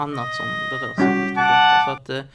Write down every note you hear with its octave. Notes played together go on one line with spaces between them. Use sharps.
D#5
G3 C#4 F#4 G4
F#5 A5 D6